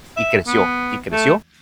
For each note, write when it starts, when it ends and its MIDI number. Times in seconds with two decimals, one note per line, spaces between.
0.17 0.38 76
0.47 0.97 59
1.12 1.34 57